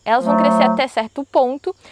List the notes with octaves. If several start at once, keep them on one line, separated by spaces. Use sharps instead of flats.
F3 F#3 A3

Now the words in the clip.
Elas vão crescer até certo ponto